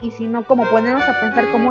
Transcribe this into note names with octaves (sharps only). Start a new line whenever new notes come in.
A#4 C5
D5 F#5
C#4 G#4